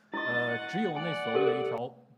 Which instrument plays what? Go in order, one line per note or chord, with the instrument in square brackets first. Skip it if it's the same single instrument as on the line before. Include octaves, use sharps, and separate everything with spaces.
[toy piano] E4 C#6 [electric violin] D#5 A6
[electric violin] F#5
[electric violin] D5 F#5 [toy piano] G#5
[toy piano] G4 A4 A#4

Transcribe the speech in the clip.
呃，只有那所谓的一条